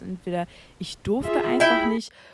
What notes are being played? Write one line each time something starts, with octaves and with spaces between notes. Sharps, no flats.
F4 G#4 E5
E4 G#4 G5 B5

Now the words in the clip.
Entweder ich durfte einfach nicht